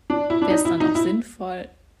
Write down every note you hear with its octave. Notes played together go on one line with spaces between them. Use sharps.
D4
E4
D4
D#4
E4
D#4
E4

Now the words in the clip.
wäre es dann auch sinnvoll,